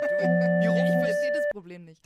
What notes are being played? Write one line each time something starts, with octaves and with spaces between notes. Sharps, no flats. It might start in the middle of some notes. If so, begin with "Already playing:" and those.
Already playing: D5
F3 B3